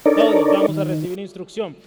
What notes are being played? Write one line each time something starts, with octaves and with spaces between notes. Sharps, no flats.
D4 D#4 A4 A#4 C#5 D5
D#3